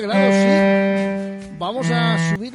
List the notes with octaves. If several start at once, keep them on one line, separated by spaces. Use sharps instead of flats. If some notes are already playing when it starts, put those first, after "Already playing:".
G3
E3